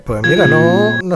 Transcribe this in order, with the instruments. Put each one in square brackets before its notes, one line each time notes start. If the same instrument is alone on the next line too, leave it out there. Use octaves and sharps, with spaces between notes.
[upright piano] F3 [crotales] G#6
[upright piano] A#2
C4